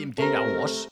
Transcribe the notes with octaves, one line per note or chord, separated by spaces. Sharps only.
C3 A3 A4 A#4 A#5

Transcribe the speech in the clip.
Jamen, det er jeg jo også.